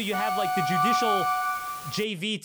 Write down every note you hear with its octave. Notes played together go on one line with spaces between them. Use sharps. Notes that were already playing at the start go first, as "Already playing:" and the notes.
F#5 D6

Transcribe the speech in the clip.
you have like the judicial JV